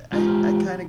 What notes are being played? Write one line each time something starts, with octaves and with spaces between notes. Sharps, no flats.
G#3 F4 G4